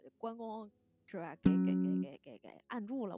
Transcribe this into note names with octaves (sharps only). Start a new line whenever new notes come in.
F#3 C#4